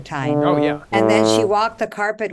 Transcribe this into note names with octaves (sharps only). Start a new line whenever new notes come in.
D3
A2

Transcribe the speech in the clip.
time. oh, yeah. And then she walked the carpet